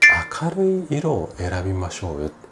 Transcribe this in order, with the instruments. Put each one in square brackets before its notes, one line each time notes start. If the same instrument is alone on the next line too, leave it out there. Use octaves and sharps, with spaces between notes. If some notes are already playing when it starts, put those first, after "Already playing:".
[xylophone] A6 C7 D7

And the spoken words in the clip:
明るい色を選びましょうよ